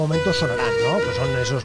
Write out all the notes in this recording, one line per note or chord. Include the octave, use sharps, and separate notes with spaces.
B4
A#4
A#4
B4